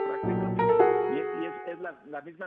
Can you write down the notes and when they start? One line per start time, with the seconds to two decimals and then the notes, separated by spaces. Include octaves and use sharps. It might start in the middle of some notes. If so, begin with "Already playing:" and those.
Already playing: G4 A4
0.23 B1 A#2 F#3
0.59 A#4
0.69 A4
0.79 F#4 G#4